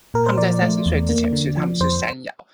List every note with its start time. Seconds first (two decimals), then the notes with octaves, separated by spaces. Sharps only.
0.14 A#2 A#4
0.26 C5
0.38 F3 D5
0.62 A3
0.86 E2
1.09 A#3
1.33 D3
1.57 F3
1.80 F2 C5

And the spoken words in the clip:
他们在三十岁之前，其实他们是山摇，